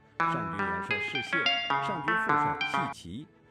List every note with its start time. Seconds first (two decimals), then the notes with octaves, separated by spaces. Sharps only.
0.20 E3
0.59 G3
0.91 G#4
1.15 G5
1.33 C#4
1.46 F5
1.70 C#3
2.08 A3
2.29 D3
2.61 G5
2.74 C#3